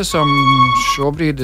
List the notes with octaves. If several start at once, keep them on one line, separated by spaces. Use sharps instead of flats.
C#6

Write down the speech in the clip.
esam šobrīd,